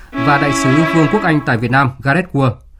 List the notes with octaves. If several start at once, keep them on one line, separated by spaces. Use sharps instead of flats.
C#4 E4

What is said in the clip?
và Đại sứ Vương quốc Anh tại Việt Nam Gareth Ward.